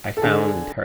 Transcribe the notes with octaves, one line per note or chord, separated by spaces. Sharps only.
A4
D3 G#4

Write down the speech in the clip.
I found her